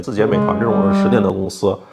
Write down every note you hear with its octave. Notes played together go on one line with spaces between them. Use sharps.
C#3
G#3
G3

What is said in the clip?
字节、美团这种是十年的公司。